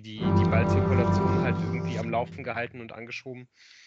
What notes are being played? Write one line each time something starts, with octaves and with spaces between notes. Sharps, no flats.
G1 F#2 E3 F3 G3